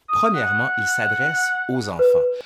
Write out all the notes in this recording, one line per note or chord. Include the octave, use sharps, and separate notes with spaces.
D#6
F#5
B4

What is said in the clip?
Premièrement, il s'adresse aux enfants.